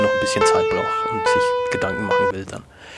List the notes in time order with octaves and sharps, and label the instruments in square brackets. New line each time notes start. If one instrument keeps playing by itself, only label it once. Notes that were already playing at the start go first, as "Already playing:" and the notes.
Already playing: [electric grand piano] C5
A4
B4
B4